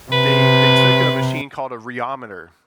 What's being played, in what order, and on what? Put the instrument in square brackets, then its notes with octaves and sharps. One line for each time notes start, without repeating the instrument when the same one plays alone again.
[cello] C3 [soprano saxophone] B4